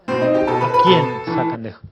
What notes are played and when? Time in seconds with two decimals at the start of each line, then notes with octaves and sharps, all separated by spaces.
0.08 B2 C4 C5
0.21 D#4 D#5
0.34 G4 G5
0.47 B2 A4 A5
0.61 B4 B5
0.74 B4 B5
0.87 B2 A4 A5
1.27 A2 E3